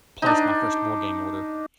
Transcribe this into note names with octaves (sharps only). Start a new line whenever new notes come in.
D4 D#4